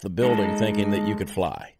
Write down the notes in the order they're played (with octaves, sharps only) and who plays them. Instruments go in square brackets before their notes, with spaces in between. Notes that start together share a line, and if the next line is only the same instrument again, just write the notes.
[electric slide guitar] G#3 D#4 A4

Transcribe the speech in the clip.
the building thinking that you could fly.